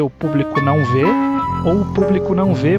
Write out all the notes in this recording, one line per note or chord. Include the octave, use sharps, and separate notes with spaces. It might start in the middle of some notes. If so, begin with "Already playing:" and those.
D#4
G#2 C#6 A6
C#4 B5 E6
F1
G#4 D5
A2 C3